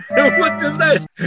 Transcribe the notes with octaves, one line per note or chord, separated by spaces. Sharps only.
G#2 D5 E5
F#3
G#2
D#3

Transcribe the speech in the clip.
Вот ты знаешь,